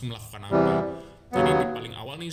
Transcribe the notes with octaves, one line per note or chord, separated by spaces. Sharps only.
E2 C3 E3 G3
D#2 C#3 F#3 B3